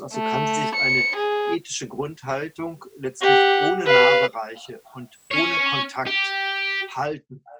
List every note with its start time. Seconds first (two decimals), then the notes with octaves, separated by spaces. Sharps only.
0.13 A3
0.75 C#7
1.17 G#4
3.21 G4 F#5
3.86 B4 F5
5.31 C#4 C#5
6.07 G4